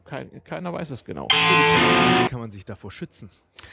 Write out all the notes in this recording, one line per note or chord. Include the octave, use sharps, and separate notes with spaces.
A4 C6
B2 F3